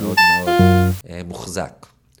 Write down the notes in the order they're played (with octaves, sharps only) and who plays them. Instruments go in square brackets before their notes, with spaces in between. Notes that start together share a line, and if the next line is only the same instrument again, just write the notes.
[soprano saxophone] A5
F4
[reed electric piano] F#2